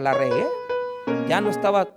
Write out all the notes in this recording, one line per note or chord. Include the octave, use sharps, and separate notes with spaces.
C#5
B4
B4
B2 A#3 C#4 A#4
G#4